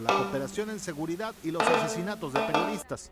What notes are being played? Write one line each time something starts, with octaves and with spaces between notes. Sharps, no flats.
G3
A3
B3
A3
A3
A3 D4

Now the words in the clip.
la cooperación en seguridad y los asesinatos de periodistas.